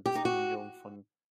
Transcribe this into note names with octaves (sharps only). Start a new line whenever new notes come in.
G4
D#4
F#4